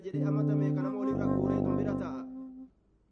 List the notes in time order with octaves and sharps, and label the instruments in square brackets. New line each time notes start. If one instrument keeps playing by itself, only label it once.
[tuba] D3 [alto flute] C4
[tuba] G1